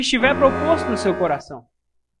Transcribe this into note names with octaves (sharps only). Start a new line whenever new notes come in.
F2 G#3 D#4 F#4 G#4 D5